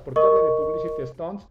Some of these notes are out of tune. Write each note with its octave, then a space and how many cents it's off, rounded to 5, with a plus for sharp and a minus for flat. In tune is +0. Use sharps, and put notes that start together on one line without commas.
A#4 -5 D#5 +0 C#6 +5